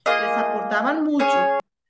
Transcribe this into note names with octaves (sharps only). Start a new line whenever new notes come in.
A#3 F4 G#4 D#5
C#4 G#4 C#5